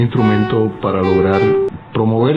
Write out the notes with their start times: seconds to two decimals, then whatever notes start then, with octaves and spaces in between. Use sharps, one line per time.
0.18 F#4
1.03 G4
1.33 G4